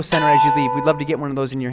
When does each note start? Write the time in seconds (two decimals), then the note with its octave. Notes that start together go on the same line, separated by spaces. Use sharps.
0.12 B4 A5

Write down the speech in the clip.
center as you leave. We'd love to get one of those in your